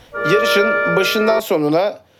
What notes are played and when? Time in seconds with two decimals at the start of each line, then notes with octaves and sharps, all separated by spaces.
0.14 A#2 G#3 A#4 D5
0.69 A#2 G#3
1.23 F3 G4 A#4